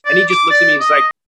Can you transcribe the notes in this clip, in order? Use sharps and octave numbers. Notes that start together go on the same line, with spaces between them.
D5
D6
D5
D#5